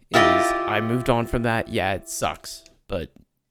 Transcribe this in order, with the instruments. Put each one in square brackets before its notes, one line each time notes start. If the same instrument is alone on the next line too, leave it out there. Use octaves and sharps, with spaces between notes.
[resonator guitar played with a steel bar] E4 F4 G4 A#4 D#5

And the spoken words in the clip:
is i moved on from that yeah it sucks but